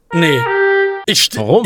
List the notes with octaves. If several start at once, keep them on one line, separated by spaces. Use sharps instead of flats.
A#4
G4